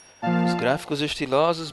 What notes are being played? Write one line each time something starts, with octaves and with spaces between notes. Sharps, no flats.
A#2 F3 F5 A5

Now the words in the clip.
Os gráficos estilosos,